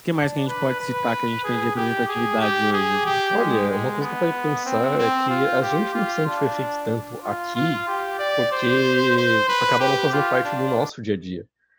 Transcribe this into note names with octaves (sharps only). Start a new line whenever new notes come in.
D4
B4
B4
G#4
G4
G#4
G4
G#4
G4
G#3
G#3
B3
C4
C4
F4
G4
F4
D4
F4
F4
G4
D5
C5
C5
B4
G4
F4
D4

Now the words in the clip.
que mais que a gente pode citar que a gente tem de representatividade hoje? Olha, uma coisa que eu poderia pensar é que a gente não sente o efeito tanto aqui porque acaba não fazendo parte do nosso dia a dia.